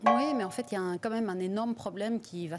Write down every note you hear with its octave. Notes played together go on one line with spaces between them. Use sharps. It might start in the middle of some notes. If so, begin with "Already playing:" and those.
D5 F5 F#5 G#5 C#6